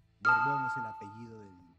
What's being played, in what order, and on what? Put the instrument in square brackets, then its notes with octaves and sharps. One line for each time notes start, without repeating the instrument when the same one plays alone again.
[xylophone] A5 D#6 F6